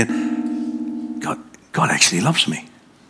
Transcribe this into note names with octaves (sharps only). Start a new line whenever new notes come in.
A#3 B3 D4 D#4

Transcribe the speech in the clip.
And God actually loves me.